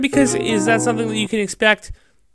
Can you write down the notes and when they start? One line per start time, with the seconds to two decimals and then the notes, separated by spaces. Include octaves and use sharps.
0.13 B2 G#4
0.31 F4
0.50 D#4
0.66 B2 B3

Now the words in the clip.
Because is that something that you can expect